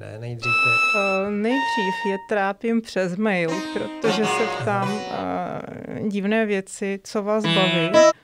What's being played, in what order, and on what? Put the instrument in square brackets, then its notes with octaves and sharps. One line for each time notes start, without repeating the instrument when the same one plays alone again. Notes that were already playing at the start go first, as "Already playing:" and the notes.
[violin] E6
A#5
[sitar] C4 D#4
F3 F#3 C#4
A#2 F#3 G#3
F#3 B4
E3
[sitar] E4 [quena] D#5